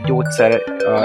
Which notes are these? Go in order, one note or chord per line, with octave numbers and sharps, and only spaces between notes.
D#3
F#6
B4
B4
C#4
B4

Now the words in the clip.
gyógyszer, a